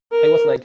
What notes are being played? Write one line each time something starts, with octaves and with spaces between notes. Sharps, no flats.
A#4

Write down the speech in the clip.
I was like